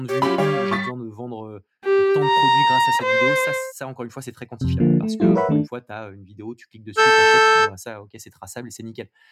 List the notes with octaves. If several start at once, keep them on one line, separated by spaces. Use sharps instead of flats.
G4 C#5
F#3 C#4 F4 G4 B5
G3 G4 C#5 F5
C#6 A6 B6
G4
A#5
C5
F2 C3
D3 F3 A#3
A3
F3 G3 A3 E4 F4
A#4 B4 C#5 E5 F#5 B5
D#3 A3 D4
A4 E6 G6